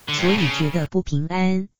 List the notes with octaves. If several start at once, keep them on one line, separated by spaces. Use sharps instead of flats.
D3
G2
A2
C#3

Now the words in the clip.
所以觉得不平安。